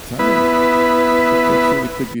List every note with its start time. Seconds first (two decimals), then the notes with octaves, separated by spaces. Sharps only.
0.19 B3 E4 B4